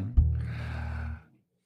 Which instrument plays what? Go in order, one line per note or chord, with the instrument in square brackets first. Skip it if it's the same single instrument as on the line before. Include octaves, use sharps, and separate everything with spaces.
[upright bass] D#2 A#2